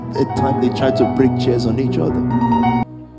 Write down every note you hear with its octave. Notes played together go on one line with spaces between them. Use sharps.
G#2 A#5
F#5
A#1 G#5
G#2 F#5
G#2 E5
B1 F#5
B1
B1
B1
F#3
B1
A#2 A#5
A#5
B1 A#5
F#5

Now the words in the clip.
a time, they tried to break chairs on each other.